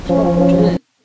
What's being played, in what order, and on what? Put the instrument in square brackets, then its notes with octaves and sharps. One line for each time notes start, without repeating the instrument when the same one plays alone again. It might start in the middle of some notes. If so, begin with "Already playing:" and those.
[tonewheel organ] F3 [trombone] C#4
[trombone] C#4
[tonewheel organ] F3